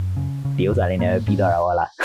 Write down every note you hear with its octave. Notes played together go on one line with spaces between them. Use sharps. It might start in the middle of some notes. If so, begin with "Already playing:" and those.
Already playing: F#2
C#3
C#3
F#2
G#2 A#3
G#2 C#4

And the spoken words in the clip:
ဒီဥစ္စာလေးနဲ့ပဲပြီးသွားတာဟုတ်လား